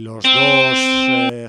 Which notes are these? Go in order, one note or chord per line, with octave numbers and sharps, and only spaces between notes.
C4